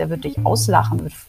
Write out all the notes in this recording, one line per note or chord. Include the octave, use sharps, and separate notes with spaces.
C4
C#4
A2 D4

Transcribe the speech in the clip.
Der wird dich auslachen.